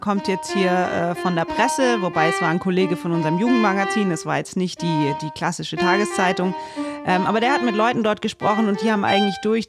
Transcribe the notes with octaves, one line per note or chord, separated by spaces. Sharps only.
D#4
F4
G4
F4
D#4
F4
G4
D4
D#4
F4
G4
D#4
F4
G4
D#4
D4
D#4
F4
G4
A4
G5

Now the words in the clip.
kommt jetzt hier äh, von der Presse, wobei es war ein Kollege von unserem Jugendmagazin, es war jetzt nicht die, die klassische Tageszeitung. Ähm, aber der hat mit Leuten dort gesprochen und die haben eigentlich durch